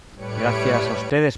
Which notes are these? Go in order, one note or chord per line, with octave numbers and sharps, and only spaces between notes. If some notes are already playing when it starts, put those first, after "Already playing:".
A2 G3 B4 C#5 C#7 D7